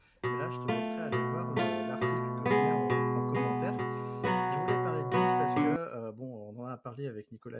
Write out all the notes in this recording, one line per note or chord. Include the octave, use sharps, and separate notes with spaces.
B2
A3 F4
B2
A3 F4
B2
G#3 B3
B2
G#3 B3
B2
F#3 B3 F#4
B2
F#3 B3 F#4
D3